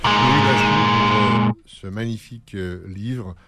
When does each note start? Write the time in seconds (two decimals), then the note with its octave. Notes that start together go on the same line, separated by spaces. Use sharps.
0.04 A#2 G#3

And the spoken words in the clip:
Louis Bachou pour euh, ce magnifique euh, livre.